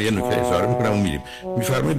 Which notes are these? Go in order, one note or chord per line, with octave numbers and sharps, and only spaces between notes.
B2
B2
F#3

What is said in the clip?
یه نکته اشاره می‌کنم و میریم میفرمایید